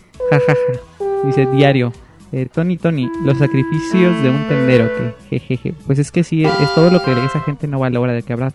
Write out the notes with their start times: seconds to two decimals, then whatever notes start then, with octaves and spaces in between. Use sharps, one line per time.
0.20 B4
1.01 G4
3.03 E4
3.92 A3
4.49 B4
6.44 G4 F5 B5
7.03 C5 E5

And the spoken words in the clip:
jajaja. Dice diario, eh, Tony, Tony, los sacrificios de un tendero, que jejeje. Pues es que sí, es todo lo que esa gente no valora, de que hablas